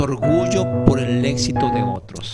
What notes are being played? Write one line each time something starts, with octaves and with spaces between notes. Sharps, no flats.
B2 E5
B2
B2
B2
B2
B2
B2
B2
B2 G#5
B2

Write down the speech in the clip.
orgullo por el éxito de otros.